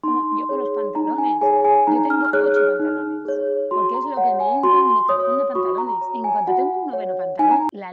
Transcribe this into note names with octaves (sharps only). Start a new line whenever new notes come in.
D#4 C6
G#4 C#5
D#4 A#5
G#5
G#4 C#5 G#5
G#5
D#4 A#5
F6
F6
G#4 C#5 F#6
F6
D#4
G#4 C#5
F#4 C6
A#5
C#5 F#5
G#5
F#4 C6
C#5 D#6
F#4 C#6
A#5
C#5 A#5
G#5
F#4 F#5
C#5
D#4 G#5
A#5